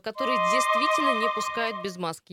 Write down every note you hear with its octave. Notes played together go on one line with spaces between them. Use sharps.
D#5 C6 D6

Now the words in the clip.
которые действительно не пускают без маски.